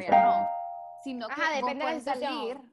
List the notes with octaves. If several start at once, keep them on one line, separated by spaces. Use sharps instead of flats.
D#5 F5 G5 A#5